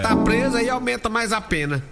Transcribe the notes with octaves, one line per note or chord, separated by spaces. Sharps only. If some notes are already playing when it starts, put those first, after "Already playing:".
C3 F#3 A3 D#4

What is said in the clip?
tá preso, aí aumenta mais a pena.